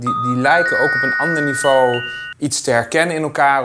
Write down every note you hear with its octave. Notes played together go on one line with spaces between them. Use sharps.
D#6
F#6
A#6
F#7
F7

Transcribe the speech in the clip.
Die, die lijken ook op een ander niveau iets te herkennen in elkaar...